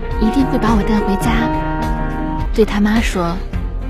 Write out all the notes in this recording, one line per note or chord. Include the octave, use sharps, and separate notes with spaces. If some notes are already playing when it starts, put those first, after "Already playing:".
A#4
F#4
D#3
G#3
A#4
F#4
D#3
D#4
D#3
A#3
D#3
D#4